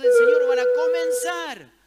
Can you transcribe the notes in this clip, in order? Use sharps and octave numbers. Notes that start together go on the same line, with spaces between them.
B4
A#4
B4